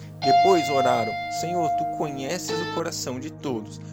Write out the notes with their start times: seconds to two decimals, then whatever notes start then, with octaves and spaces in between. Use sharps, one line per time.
0.24 F5
2.50 A4